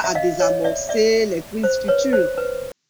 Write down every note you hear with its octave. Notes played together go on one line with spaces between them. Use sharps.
E5
D#5 F5
C#5 D#5
D5 E5
D5 E5
C5
B4 C#5
C5
B4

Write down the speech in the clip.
à désamorcer les crises futures.